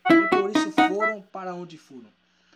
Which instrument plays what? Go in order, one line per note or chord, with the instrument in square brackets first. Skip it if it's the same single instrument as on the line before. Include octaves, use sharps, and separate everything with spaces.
[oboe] F#5
[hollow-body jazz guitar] E4 [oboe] E5
[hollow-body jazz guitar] F#4
D#4
[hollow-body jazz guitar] D#4 [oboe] F#5
[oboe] E5